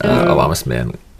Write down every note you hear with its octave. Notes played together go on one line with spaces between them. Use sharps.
G#3
B2
F3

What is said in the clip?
avaamassa meidän